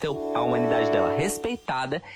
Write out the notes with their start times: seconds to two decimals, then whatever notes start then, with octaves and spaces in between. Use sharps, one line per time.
0.11 D4 E4 F#4 A4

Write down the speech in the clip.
ter a humanidade dela respeitada